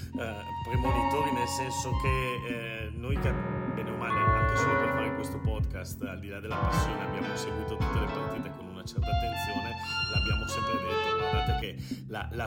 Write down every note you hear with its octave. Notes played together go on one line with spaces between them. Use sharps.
A#5
C#4
C6
E1 F#3
A2 D4 C#6
C#3 C4 A#4 B4 C#6
E3 F3 G3 B3 D#4 F#4
C4 D#4 E4 G4 A4 C5
B3 A4 B4 G5
A2 C#3 F#3 C4 F#5 G#5
A3 E5
F5
A5
F6
C#5
A4
F#5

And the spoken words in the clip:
eh, premonitori nel senso che eh, noi bene o male, anche solo per fare questo podcast, al di là della passione, abbiamo seguito tutte le partite con una certa attenzione, l'abbiamo sempre detto, guardate che la, la